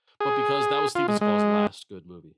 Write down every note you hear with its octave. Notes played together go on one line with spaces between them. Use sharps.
G#4
F4
G#3
G#3